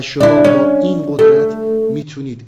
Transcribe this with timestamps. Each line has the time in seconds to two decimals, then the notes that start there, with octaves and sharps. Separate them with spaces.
0.21 D4 E4
0.44 C#4
1.19 A3